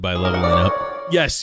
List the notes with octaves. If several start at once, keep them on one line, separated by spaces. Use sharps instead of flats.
G#4
A#4
F#5
D5
C#5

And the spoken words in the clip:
by leveling up? Yes,